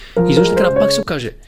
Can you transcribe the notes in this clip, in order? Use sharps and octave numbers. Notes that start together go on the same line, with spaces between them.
F3 A#4
A#4
G#3
C5
C#3
C#5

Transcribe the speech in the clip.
И изведнъж накрая пак се окаже,